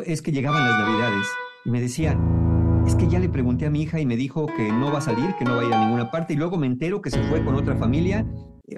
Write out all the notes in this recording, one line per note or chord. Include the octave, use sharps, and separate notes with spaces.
F#5 D6
B4
A1 E2
E4
A2
D#3
A#4
G#4
C#4
G5
A#1 E2 A2 C#3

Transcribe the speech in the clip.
es que llegaban las navidades y me decía, es que ya le pregunté a mi hija y me dijo que no va a salir, que no va a ir a ninguna parte, y luego me entero que se fue con otra familia eh,